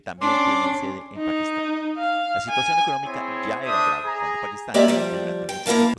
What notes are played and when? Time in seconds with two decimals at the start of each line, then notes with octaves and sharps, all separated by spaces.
0.21 C#4 D4 C6 D6
1.17 D#4
1.97 F5
2.49 G#5
3.05 C4 E4 G#4 C5 C#5
3.64 D4 C5 E5 D#6
4.04 G#4 A#5
4.74 G#3 A#3 C#4 G4 D5 E5
4.88 F3 G3
5.49 G5
5.66 A#3 E4 A#4 F5 A5